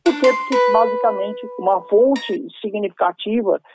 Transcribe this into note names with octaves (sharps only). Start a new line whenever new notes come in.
D4
C6
B4
A#5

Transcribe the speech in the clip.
Por quê? Porque, basicamente, uma fonte significativa